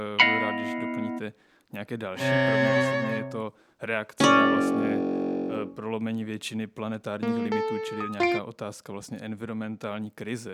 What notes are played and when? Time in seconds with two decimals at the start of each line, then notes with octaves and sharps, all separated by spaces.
0.20 B3 E4 D#5 F5 F#5 B5
2.18 C3 C#5
4.20 F#1 C#4 D5
7.23 A#3
7.52 A4
8.00 D#6
8.20 F4 C7 D7